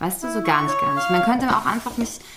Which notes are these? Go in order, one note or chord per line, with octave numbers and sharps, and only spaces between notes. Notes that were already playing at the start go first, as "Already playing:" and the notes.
E4
C#6
C#5
F5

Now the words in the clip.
Weißt du, so gar nicht, gar nicht. Man könnte auch einfach mich